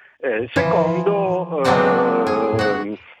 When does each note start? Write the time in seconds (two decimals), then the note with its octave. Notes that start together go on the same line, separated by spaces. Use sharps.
0.56 E3 F3
1.64 F#3 G#3 A#3 C4 D4 F#5
2.27 G#4
2.59 F#4 F#5